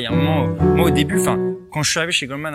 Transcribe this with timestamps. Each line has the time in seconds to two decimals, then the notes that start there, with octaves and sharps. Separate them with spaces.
0.09 G2 E3 D4
0.58 E2 D3 F#3
1.09 B2 F#3